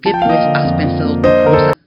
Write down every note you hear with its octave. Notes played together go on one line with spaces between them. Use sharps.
F3 A5
G5
F5
A#3 D#5 G5
D3
F2
F3
A#3
D4 C5 D#5
D3 A#4
A4 C5